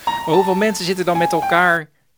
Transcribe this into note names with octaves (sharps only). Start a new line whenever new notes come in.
A#5
A5
G#5
G5